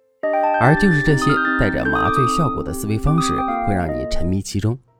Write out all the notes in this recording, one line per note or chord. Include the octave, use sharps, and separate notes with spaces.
D4 G4 D#5
G5
A5
G6
D4 G4 A6
A6
A6
C4 D#4 G4
D#6
F6
G6
C4 D#4 G4 A6
C4 D#4 A4 G6
D#6
D6
D#6
C4 D#4 A4
C4 G4
C4 G4 D6
D#6
D6
G5
A#3 F4 A4 F5
A#3 F4 A4 D#5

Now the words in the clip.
而就是这些带着麻醉效果的思维方式，会让你沉迷其中。